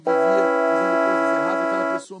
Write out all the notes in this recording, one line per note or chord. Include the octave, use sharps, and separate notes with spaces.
C#4 E4 B4 E5 G5